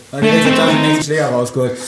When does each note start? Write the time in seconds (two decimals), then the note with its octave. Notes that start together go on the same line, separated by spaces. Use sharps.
0.23 A3
0.45 C4
0.69 D#4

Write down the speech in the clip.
Und direkt zur Tasche den nächsten Schläger rausgeholt.